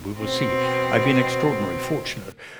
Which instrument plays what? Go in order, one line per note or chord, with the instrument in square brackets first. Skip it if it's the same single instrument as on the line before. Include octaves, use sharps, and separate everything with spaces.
[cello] B2 C4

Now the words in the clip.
We will see. I've been extraordinarily fortunate.